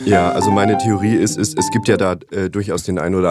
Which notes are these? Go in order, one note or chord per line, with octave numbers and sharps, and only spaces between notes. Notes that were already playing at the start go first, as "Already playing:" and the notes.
Already playing: C3
G3 F5
C3 A5
G5
F5
C4 G5
G2
D#3
G2 A5
A#3 C5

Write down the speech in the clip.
Ja, also meine Theorie ist, ist es gibt ja da äh, durchaus den einen oder